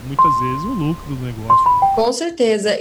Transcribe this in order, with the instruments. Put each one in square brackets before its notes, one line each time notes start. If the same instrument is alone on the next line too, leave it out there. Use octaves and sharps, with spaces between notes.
[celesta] C6
C6
B5
G5